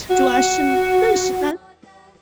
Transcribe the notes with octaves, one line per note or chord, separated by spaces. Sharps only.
F#4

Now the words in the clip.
主啊，是认识那。